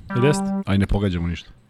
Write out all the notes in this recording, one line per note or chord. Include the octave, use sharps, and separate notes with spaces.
G3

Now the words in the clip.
Ili jeste? A i ne pogađamo ništa.